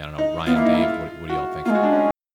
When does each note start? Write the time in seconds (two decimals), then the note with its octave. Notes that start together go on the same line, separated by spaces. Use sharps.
0.18 D#4
0.46 B3 F4
0.56 A#3 E4
0.65 D#4
0.74 E4
0.83 F4
1.30 F#4
1.65 A#3 F4
1.70 G#3 F#4
1.83 D4
1.92 C#4